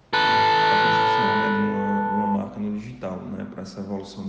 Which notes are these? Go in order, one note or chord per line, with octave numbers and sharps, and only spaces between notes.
A4 B4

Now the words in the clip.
para a construção né, de, uma, de uma marca no digital, né, para essa evolução